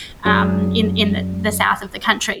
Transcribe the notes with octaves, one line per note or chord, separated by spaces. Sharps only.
F#2 F#3 D4 G#4